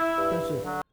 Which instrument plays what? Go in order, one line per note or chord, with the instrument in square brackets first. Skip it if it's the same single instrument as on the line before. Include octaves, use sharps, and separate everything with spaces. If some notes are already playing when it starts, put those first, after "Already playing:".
Already playing: [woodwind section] E4
G2
D3 F#3